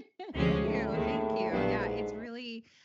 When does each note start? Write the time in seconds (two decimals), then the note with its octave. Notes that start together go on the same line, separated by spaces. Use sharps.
0.34 D2 C3 F3 G#3 C#4
0.64 A2
0.92 D#2 D#3 G#3
1.49 A#1 G2 A#2 F#3 B3 E4
1.79 G#2